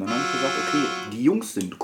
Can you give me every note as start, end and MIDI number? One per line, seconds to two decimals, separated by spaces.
0.07 1.13 54
0.07 1.13 65
0.07 1.13 88